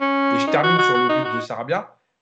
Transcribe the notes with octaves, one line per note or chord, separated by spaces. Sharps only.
C#4
D#4
F#4
F#4
F#4
D#4
F#4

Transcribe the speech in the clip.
Et je termine sur le but de Sarabia.